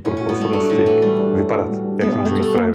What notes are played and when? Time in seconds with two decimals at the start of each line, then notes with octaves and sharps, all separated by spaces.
0.05 A2 C#4
0.17 C#4 F#4
0.29 B3
0.37 G3 A3
0.53 F#3 D4
0.70 A2 D3
0.86 E3 F#4
1.02 G3 A3
1.19 D4
1.36 A2
1.52 F#4
1.68 G3
1.84 D4
2.01 B2 B3
2.17 G4
2.25 A3
2.34 G3
2.43 A3